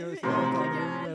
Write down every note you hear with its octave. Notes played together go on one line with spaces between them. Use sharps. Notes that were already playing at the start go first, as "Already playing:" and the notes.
A2 C3 F#3 A#4 C5 C6